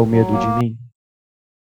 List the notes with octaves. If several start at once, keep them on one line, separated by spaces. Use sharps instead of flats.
F#3
A#3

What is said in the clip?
o medo de mim.